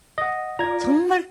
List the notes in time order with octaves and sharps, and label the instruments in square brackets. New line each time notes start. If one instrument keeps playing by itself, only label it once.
[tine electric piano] D#5 F#5
[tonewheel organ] F4 D5 [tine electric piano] A#5 G#6